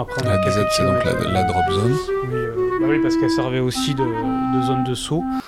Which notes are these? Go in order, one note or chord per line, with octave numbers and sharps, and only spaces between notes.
B4
D#5
B4
C5
D#5
E5
F#5
F#5
G4
F#4
G4
A4
F#4
F#4
E4
C4
D#4
E4
D#4
C4
C4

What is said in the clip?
Après, on la a DZ, c'est donc la, de, la, drop zone. Oui, euh, bah oui parce qu'elle servait aussi de, de zone de saut.